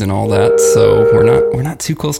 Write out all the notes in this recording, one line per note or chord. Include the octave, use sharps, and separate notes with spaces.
G#3 G4 A#4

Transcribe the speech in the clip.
and all that. So we're not we're not too close